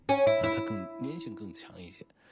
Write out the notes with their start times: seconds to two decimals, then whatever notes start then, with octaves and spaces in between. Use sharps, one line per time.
0.09 C#4
0.27 E4
0.43 E4